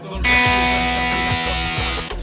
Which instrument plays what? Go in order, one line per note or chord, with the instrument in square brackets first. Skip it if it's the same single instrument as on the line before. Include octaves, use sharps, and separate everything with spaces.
[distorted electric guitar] E2 [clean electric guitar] B3